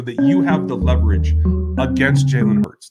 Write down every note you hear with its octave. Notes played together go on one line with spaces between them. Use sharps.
C#4
F#3
D#2
D#2
F#3
C4
C#3
G#3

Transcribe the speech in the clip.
that you have the leverage against Jalen Hurts.